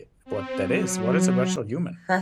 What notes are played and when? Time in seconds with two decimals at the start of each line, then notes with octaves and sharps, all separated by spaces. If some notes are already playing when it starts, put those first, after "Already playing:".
0.25 C4
0.61 F#3